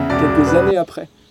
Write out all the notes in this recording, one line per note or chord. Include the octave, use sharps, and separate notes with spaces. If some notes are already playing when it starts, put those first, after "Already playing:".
Already playing: E2 C#3 E5
E1 D5
E1
B4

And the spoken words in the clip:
quelques années après.